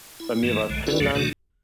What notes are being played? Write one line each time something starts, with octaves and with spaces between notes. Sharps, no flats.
E4
G2 E3 A3 A#3
B1 D3 G#3
C#4 E4 F#4 A4 B4 D5
D2 A2 D3 F3 F#3 A3
B2 D#3 A3 D4 F#4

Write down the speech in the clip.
Bei mir war es Finnland